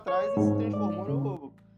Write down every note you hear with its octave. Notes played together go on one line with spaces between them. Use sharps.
C#5
G#2
D5
C#3